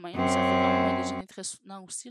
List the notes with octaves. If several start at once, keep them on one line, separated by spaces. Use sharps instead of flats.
F#2 C4 C#4